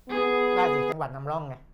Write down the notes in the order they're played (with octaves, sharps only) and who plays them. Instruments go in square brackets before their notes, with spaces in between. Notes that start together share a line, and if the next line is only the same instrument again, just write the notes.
[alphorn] B3 [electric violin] G#4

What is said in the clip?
ได้สิจังหวัดนำร่องไง